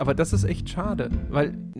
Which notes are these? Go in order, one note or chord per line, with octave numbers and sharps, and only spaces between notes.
G1
G2 D3
F#1
A#3
F3 A3